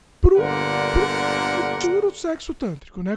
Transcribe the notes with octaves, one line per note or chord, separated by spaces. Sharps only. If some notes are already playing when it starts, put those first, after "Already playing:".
G1 A#2 D3 A#4 F#5